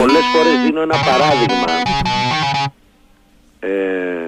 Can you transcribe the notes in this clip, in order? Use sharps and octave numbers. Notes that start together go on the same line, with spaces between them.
B3
C#3
D#3
F#3
D#3
C#3
B3
B3
C#3
B2
D#3
C#3
C#3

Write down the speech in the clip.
Πολλές φορές δίνω ένα παράδειγμα ε,